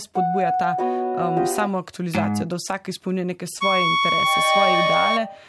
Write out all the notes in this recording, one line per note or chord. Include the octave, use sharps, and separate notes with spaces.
F#5
B3 F#4 C#5 D#5
F4 G4 D#5
G#2
C#6
D5 D#5 G5